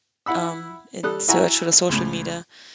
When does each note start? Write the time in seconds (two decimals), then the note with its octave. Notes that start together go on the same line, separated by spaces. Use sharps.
0.26 E4 F#5 B5 E6
1.03 G3 A4 D#6 F#6
1.28 E4 F#4 G#5 A#5
1.89 C#2 A2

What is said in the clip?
ähm, in Search oder Social Media,